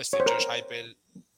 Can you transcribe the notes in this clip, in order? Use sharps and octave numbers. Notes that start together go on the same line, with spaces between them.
C#5
C5
A#4